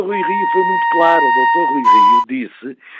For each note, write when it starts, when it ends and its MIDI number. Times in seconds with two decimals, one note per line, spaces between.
0.12 1.81 82
1.85 2.19 83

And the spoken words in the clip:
Rui Rio foi muito claro, o Dr. Rui Rio disse